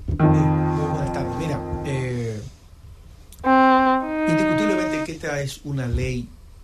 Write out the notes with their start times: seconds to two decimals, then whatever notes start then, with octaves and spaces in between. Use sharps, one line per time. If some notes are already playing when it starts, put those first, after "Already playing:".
0.20 F2 D#3
3.45 C4
4.06 D#4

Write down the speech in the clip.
Bien, buenas tardes. Mira, eh, indiscutiblemente que esta es una ley